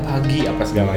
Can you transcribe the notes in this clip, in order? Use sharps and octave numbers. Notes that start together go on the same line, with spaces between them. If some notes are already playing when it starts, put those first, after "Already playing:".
Already playing: D#3 A3
D#4
D#4
D#3 A3 D#4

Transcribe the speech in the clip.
pagi apa segala